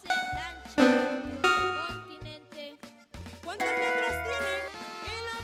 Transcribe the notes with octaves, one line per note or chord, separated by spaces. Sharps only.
F#5
B3 C4 D4
F#4 D#6 F6
E4 F#4 B4 F5 C7 C#7
C#5